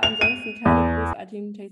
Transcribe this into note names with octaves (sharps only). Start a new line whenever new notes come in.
F7
D#7
E2